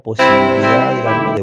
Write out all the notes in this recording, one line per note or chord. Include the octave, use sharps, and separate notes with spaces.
C3 E3 G3 C4 E4
C4 E4
F#2 D#3 A3 E4 G4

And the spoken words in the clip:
posibilidad, digamos, de